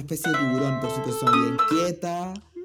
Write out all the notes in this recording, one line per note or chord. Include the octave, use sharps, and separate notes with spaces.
F#5
C4 E5
C4
A4
A4
E6
C#4 D#6
A3 E6
E6